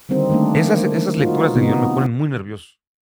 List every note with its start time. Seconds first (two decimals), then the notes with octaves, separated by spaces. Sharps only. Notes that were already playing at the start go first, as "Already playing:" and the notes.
0.09 D3 D#3 G3 C4 D#4
0.30 D#3 G3 A3 A#3 D4
1.17 D#4 F4 F#4
1.55 C3 B3 D#4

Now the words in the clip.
esas, esas lecturas de guion me ponen muy nervioso,